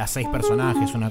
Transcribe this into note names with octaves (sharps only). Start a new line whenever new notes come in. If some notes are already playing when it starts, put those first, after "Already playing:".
D4
G#4
F4
C#4